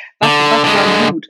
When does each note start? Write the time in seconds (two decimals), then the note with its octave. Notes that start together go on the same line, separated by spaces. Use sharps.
0.23 D3
0.64 D3 G#3